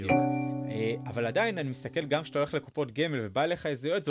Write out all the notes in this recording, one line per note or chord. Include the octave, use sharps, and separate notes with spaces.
C3 D4 C#5 F#5 D7